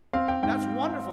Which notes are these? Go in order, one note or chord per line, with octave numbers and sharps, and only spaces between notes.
C4 F5
G5
G#2 G5